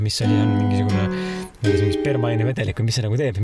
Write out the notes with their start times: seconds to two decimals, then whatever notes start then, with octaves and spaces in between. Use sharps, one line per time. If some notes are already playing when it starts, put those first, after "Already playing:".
0.22 G2 B3
0.89 D2 F#3
1.64 D#4 G4 G#4